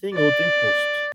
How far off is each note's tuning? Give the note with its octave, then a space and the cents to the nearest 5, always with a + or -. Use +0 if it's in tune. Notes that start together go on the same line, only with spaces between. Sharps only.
D5 +5